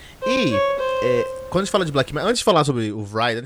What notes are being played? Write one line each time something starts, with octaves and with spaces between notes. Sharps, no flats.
C5
C#5
C5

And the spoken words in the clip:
E é, quando a gente fala de black metal, antes de falar sobre o Ride, antes